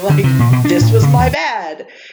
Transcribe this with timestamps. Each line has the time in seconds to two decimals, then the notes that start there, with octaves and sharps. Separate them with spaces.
0.09 D3
0.24 C3
0.39 A#2
0.52 B2
0.65 D4
0.81 A2
1.02 C#3
1.18 D#2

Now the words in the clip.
Like Mhm. this was my bad.